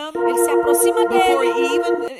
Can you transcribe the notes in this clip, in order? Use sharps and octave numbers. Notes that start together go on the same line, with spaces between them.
F4 A#4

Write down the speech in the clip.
Ele se aproxima dele.